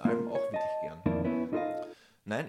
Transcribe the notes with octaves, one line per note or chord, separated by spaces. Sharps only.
A#3 F4 A#4
C#5
D#5 A5
F2 D#3 A#3 D4 E4
B3 C#4 E4
D#4 F4 A4 B4 D#5 F5